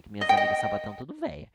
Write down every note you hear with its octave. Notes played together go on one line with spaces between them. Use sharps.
D#5
G5
D#5